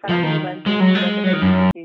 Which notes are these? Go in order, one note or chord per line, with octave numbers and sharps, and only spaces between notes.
F3
D#3
G#3
F#3
G#3
F#3
D#3
F#2